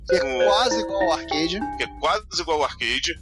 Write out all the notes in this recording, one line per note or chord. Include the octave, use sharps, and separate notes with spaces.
C5
C5 D5
E4
E4 E5
G4 G5
D4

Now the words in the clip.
Que é no- quase igual ao arcade. que é quase igual ao arcade.